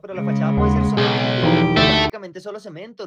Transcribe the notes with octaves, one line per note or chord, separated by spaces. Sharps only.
C#3 G#3 A#6 C#7 D7
D#2 F#5 C6
B1 G#4
E1 F3 D#4 G4 D#7
D2 A3 A4 E5 D#6 G6